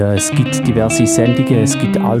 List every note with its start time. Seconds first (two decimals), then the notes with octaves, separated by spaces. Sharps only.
0.17 D#4
0.32 D3
0.46 C4
0.63 D#2
0.90 E4
1.25 C4
1.53 C#3
1.71 D#4
1.84 G3